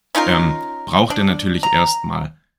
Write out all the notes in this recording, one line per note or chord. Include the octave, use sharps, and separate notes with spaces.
C#4 D#4 F4 A#4
D4
A#5